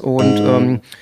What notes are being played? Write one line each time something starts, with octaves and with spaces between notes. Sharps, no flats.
G#2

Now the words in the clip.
Und ähm,